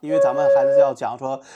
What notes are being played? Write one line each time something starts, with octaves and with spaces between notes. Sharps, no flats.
C#5